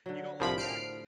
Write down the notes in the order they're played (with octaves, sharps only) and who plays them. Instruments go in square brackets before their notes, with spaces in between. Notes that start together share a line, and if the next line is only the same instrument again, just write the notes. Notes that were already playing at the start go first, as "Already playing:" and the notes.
[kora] D3 F#3
[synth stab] C2 F3 B5 [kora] A2 A#4 C5
[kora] C5 F5 [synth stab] F6 C7 D7